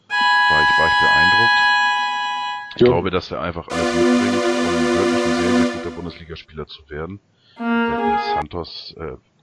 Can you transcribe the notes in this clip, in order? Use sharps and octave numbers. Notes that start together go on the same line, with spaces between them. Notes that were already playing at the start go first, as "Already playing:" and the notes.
G#5 B5
B3 F4 D5
A#3
G#4